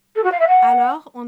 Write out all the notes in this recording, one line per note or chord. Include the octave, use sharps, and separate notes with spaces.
A4
F#4
F5
E5
F#5